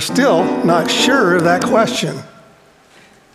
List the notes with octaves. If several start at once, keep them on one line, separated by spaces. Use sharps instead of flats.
F3 C4
C4
A3 B3 D4 F#4 A#4
F3 A#3
B3
A3 D4 F#4 A#4
C4
G2
B3
C4
D3 F3 A#3
B3